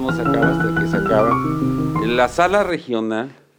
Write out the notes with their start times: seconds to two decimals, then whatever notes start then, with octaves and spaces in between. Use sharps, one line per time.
0.09 E3 F6
0.25 C#3 E6
0.42 E3 F#6
0.59 E3 F#6
0.76 E3 F#6
0.93 G3 F6
1.06 E6
1.10 C3
1.19 D6
1.28 C3 C#6
1.44 D#3
1.61 C3
1.78 D#3
1.95 E3 C6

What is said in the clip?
no se acaba hasta que se acaba. La sala regional